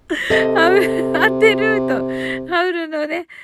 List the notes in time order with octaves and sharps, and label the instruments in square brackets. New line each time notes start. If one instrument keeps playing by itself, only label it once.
[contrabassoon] C3 [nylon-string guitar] A4 D#5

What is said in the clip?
ハウル、当てると、ハウルのね、